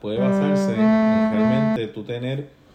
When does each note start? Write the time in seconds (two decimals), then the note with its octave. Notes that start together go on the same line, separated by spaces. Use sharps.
0.18 G3
0.77 A3
1.37 A3